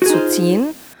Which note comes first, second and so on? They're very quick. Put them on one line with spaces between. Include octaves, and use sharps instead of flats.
F#4 G#4 D#4 C5 F4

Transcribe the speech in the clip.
zu ziehen,